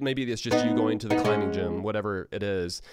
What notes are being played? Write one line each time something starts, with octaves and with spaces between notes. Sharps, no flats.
B3 D#4
B3 D#4
G#3 C#4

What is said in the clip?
Maybe it's just you going to the climbing gym, whatever it is.